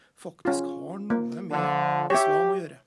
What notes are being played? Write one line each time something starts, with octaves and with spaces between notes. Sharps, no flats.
C#4 F4
A#3
D3 F3
G4 C#5 E5